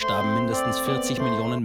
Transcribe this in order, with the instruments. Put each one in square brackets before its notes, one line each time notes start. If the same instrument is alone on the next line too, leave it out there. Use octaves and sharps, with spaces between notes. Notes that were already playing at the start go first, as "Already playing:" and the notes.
Already playing: [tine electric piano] A3 [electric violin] C5
[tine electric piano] C4
[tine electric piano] C4 [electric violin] D5
[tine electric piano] B3 [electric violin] D5
[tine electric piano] A3 [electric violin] C5